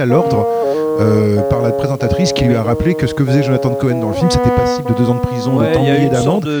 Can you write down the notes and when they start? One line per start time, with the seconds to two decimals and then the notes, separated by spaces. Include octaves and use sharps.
0.10 A#3
0.63 C#3
0.73 D#3
1.36 C#3
2.00 C#3
2.63 D#3
3.27 C#3
3.89 E3
4.14 C#4
4.21 B3
4.85 B3
5.59 C#4
5.69 B3
5.79 A#3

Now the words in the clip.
à l'ordre euh, par la présentatrice qui lui a rappelé que ce que faisait Jonathan Cohen dans le film c'était passible de deux ans de prison, Ouais, de y de milliers une sorte d'amende. de-